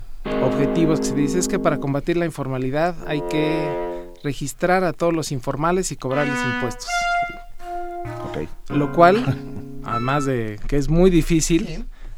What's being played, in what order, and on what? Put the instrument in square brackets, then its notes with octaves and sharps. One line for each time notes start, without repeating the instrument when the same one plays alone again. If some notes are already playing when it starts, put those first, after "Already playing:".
[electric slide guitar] G#3 C4 F#4 G#4 A#4 D#5
[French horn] F2
[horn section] B3
F5
[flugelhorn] F4 [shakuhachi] F5
[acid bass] A#2 [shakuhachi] D#4
[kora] C#3 B3 C5
[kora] A4 [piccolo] E6